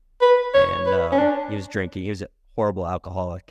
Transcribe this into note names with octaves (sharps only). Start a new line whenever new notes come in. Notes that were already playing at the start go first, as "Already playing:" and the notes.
B4
C#5
B4
C#4
D4